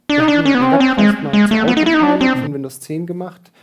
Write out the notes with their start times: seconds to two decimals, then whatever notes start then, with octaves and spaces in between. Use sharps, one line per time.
0.09 D4
0.20 D#4
0.28 D4
0.46 C#4
0.55 B3
0.62 C4
0.73 C#4
0.80 C4
0.98 G#3
1.33 G#3
1.51 A3
1.68 B3
1.77 D#4
1.86 E4
1.94 D#4
2.03 D4
2.21 C4